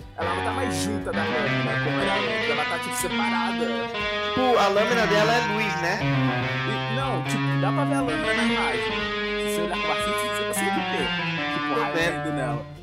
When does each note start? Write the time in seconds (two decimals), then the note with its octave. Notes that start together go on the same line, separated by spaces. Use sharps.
0.22 F#2
1.13 G2
1.18 G#2
1.31 B2
1.46 C3
1.67 C3
1.87 C#3
2.00 G3
2.15 G#3
2.28 A3
2.41 A#3
2.56 B3
3.11 A#3
3.94 G#3
4.77 G3
4.91 F#3
5.04 E3
5.19 D#3
6.01 C#3
6.14 C3
6.28 B2
6.42 C3
7.25 C#3
8.08 D#3
8.24 A3
8.36 A#3
8.49 A#3
8.70 A3
8.90 G#3
9.74 G#3
10.56 G3
10.77 F#3
10.98 F3
11.19 E3
11.38 D3